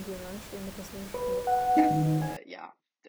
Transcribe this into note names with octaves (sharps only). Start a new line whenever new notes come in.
B4
F#5
D#4
D#3
G#5